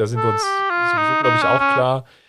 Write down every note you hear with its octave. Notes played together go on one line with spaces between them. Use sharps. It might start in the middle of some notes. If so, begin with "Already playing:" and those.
A4
G4
F4
D#4
D#4
C#4
C#4